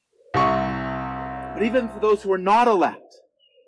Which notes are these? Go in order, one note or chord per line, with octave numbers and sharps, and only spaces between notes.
C2 C3 C#6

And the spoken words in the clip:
But even for those who are not elect,